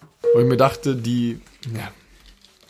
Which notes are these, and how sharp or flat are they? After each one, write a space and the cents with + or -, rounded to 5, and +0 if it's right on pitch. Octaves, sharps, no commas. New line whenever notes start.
A#4 +25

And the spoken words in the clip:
wo ich mir dachte, die, ja,